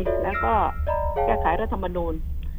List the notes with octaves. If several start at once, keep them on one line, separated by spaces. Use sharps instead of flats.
F4 F#4 A4 C#5 D5 E5
E6 F6 A#6 C7 D7 E7
D5 D#5 A#5 B5
G#4 C#5 F5 G5 A5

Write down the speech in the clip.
แล้วก็แก้ไขรัฐธรรมนูญ